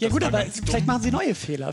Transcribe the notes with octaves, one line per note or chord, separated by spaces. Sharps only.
G2
A#1
G3
G#1
D#3
A2
E2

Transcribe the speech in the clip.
ja gut, aber vielleicht dumm. machen sie neue Fehler.